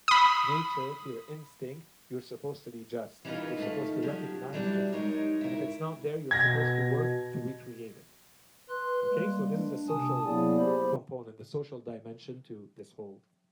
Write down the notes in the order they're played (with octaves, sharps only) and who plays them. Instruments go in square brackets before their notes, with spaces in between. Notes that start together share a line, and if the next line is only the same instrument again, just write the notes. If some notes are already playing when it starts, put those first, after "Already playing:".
[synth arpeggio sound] B5 D#6
[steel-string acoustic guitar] E3 C#4 D#4 F4 A#4 B4
D#3 F3 A3
F3 F#3 C#4 G4
E3 F#3 G3 C4 D4 E4
G#3 D#4 A#4 C#5
E4 A#4
[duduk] B2 [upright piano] G#6 A#6
[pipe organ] B4 C6 F#6
G3 G#3 A#3
D4
C3 G#5 A5 D#6
F#3 A#3 B3 E4 G#4 D5
G4 C5 B5